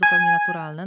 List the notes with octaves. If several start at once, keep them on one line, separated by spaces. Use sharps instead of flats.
G#5